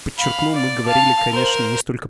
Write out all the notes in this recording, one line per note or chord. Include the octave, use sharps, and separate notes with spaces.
F5 B5
D5
F5 A5
A#4 C5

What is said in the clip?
Подчеркну, мы говорили, конечно, не столько